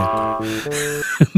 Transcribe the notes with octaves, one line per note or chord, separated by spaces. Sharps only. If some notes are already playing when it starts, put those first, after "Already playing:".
Already playing: E4 G4 C#5
A2
A2
D3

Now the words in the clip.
jako